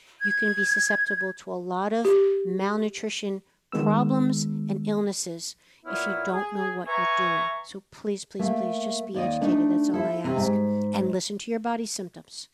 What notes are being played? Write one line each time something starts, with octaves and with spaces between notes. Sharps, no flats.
G#6
G4
D#3 G#3 B3 E6
A#2 B3 E4 C#5 F6
G#4
B4 E5 G#5 A#5 C#6
A3 A#3
D#2 D5 D#5
A3 D4 D#4
E4 A4
C3
G#2